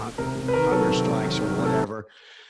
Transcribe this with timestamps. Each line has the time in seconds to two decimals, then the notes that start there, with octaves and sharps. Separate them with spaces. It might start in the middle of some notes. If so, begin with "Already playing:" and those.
0.18 C3 A#4
0.35 C3
0.48 B4
0.53 D#3 A#4
0.71 F#3 A4
0.89 C3
1.06 C3
1.24 D#3
1.42 F#3
1.59 C3
1.66 A4